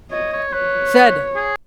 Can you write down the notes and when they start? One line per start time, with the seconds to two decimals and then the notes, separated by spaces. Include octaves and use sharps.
0.11 C#5 D#5
0.32 C#5
0.52 B4 C#5
1.36 G#4